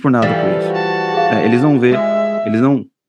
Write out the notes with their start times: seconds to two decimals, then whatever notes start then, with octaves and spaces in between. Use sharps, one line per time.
0.22 E3 F3 G3 A4
0.72 F#4 A5
1.14 G#4 F5
1.91 G#3 E5